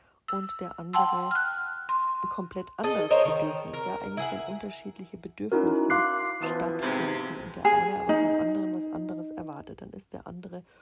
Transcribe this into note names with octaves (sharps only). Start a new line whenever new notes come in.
E6
F#5 G5 A5 C6 E6
F6 F#6
C6
G#4 A4 D#5
A#4 C5 C#5 D#5
D#3
A#4
E4 G#4 F#5
C#4 D#4 E4 F#4 A#4
F5 C6 D6 F#6 C7
B2 E3 F3 B3
G#2 C3 C4 C5 B5
G#4
D#4